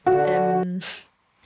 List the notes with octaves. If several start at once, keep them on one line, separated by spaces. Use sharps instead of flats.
D3 F#4